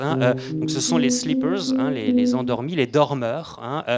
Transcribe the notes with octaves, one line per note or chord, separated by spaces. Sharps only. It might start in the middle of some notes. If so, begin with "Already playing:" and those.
C3
D#3
B3
C4
C4
B3